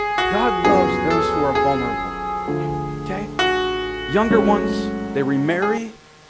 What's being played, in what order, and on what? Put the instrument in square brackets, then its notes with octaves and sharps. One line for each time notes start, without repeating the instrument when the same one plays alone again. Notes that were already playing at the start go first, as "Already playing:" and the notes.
Already playing: [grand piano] G#4
F#4
[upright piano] F#2 F3 B3 F#4 [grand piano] G#4
[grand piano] A4
G#4
[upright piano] D2 D3 F3 A3
[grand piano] F#4
[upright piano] G#2 F#3 A3 C#4
[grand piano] G#4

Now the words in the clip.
God loves those who are vulnerable. Okay? Younger ones, they remarry.